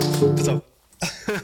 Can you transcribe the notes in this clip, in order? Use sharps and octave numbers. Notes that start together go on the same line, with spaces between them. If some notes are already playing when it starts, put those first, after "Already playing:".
Already playing: D3 F3
D3